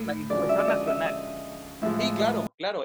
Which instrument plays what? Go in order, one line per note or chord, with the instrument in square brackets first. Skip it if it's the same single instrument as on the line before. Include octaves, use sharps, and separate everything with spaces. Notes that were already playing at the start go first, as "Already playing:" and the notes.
Already playing: [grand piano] A2
[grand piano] D3 F3 G#3 C#4 F#4 [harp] D5
[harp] E5
D5
D#5
E5
D#5
[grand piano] A2 F3 G#3 [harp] E5
[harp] E5
D#5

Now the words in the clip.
Y exposición nacional. Sí, claro, claro.